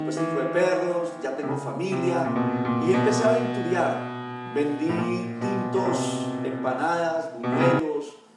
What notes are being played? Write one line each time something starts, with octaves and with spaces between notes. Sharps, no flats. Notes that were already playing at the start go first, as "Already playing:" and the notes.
Already playing: D#3
E3
C3
C#3
C3
A#2
B2
A#2
B2
A2
A#2
B2
B2
C3
B2
C3
C#3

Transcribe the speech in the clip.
puestico de perros, ya tengo familia y empecé a aventurear Vendí tintos, empanadas, buñuelos,